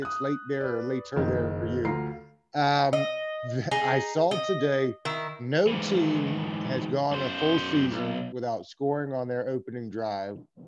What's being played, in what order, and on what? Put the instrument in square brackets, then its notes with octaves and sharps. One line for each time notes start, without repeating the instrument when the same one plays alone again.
[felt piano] D#6 F#6
B4 D5
F#1 D#3
D2 F4 A#5 C7
[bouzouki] D#5
D#4 G#4
D#5
D#3 E4
[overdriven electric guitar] G#2 E3
F#2 C5
B1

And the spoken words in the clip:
It's late there or later there for you. Um, I saw today no team has gone a full season without scoring on their opening drive.